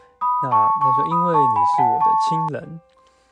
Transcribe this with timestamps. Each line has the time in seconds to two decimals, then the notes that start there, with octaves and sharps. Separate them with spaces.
0.21 B5 D#6
0.51 A5 C#6
0.81 A5 C#6
1.11 B5 D#6
1.34 A5 C#6
1.56 G#5 B5
1.74 G#5
1.78 F#5 A5
2.00 A5 C#6